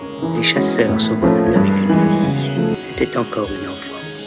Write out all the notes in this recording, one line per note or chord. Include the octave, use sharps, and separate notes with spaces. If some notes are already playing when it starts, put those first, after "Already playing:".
E3
G#3 C#4 F#4
A2
F3 A3 C#4
G2
E3 G#3
C#3
F3 A3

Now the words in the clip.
les chasseurs sont revenus avec une fille. C'était encore une enfant.